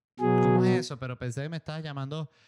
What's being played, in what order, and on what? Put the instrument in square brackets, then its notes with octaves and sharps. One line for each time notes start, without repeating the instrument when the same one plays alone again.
[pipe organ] B2 F#3 G#4